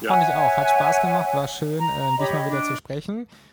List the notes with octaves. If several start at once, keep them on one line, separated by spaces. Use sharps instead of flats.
C#5 E5 F#5 G#5
A#5
G4 C#5 D#5 B5
D4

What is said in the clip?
fand ja. ich auch. Hat Spaß gemacht, war schön, äh, dich mal wieder zu sprechen.